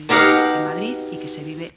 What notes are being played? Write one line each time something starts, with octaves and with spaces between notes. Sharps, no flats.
B2 D#4 G4 F5 F#5